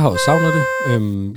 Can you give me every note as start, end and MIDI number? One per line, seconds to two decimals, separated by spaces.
0.15 0.95 72